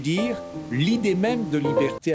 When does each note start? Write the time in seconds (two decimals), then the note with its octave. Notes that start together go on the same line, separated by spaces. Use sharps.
0.17 F2 D5
0.53 D#3
0.91 F2
1.27 D#3
1.64 A2 A#4
1.77 C5